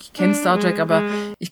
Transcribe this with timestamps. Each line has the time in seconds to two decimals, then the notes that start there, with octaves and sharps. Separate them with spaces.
0.18 D4
0.53 G#3
0.89 G#3